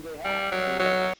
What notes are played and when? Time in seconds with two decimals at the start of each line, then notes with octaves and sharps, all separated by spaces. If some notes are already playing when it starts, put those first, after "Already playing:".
0.25 G3
0.52 F#3
0.80 F#3